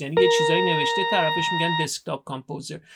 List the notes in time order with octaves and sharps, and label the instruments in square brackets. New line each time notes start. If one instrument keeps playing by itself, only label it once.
[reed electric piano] A#4 [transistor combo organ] A#5